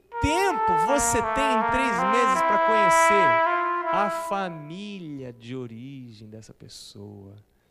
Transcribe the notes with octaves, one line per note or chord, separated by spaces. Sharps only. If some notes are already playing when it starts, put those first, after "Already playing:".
A#4
A4
A#3
A3
A#3
C4
E4
F4
E4